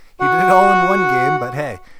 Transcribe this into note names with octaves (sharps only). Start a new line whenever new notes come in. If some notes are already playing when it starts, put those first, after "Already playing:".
F#4 F#5